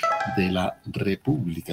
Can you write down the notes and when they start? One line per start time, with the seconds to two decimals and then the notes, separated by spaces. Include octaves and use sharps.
0.03 E5
0.12 G#5
0.20 G5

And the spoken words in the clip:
de la República.